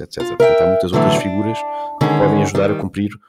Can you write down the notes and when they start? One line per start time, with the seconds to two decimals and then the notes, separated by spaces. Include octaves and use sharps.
0.20 F4
0.40 A#4 E5 F#5 G5
0.93 A2 D3 E3 F#3 A3
1.17 D4
2.01 D3 D#3 G#3 C#4
2.55 D#3 G3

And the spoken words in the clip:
etc. Portanto, há muitas outras figuras que podem ajudar a cumprir